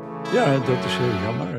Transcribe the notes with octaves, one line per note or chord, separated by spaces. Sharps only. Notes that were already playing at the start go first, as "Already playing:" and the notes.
Already playing: C#3 E3 A3
E4
F#2 F#3 A3